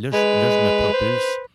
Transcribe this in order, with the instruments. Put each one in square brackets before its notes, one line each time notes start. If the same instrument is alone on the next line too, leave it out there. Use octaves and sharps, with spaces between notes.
[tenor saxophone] G#3 [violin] B4 F7
[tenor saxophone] C5